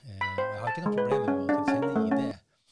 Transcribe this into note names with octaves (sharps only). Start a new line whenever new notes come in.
B5
C5
A5
G#3
B4
G#4
C#4
D4
C#4
A#4
A3
C#4